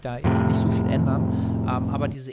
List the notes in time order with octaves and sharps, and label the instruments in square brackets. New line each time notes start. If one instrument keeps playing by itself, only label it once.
[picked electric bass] F2 A2 C3